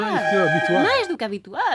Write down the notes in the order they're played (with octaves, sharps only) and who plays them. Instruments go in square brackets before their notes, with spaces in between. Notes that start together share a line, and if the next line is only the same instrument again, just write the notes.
[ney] D#5 [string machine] G5 [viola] G#5